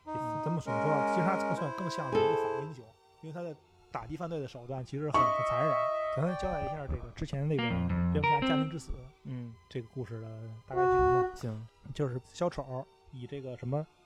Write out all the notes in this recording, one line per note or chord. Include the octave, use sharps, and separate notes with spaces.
D#4
G#3 C#4 A#4
E4 C5
G#4 A4
D#5 E5 C#6
D5 G5
A#3
F2
F2
A#4
C4
F#4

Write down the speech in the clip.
也嗯咱们怎么说呢？其实他更算更像是一个反英雄，因为他的打击犯罪的手段其实很很残忍。咱交代一下这个之前那个蝙蝠侠家庭之死嗯，这个故事的大概剧情吧，行，就是小丑以这个什么